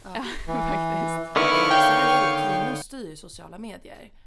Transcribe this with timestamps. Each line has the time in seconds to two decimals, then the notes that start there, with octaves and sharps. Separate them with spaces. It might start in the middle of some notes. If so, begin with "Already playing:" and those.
0.47 E3
1.36 D3 D#3 B3 E4 B4 C#6 F6
1.71 C#5 F5 G5